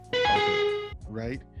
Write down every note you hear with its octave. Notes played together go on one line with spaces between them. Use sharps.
B4
G#5
G#4